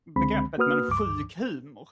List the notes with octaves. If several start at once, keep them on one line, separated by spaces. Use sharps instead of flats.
C#2 D3 G#3 C4 B5
A#3 F#4 B4 D#6 F6
C#2 G2 D6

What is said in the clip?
begreppet, men sjuk humor.